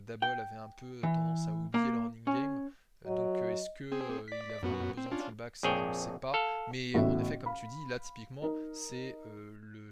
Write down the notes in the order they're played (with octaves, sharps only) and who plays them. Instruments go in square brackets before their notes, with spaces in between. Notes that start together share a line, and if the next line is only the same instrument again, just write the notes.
[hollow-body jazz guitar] G5
E3
A#3
C#4
[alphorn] F#3 [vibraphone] D#5
[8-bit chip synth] C4 G#4
D5 B6
F#2 B3 F#4
C4
C#4 D4 F4
[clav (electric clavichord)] A#1 F2 G#4 C#5 G5
A4 F5
[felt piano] A1 A2 C#3 B3 F#4 E5
F5 B5
D#4 A#4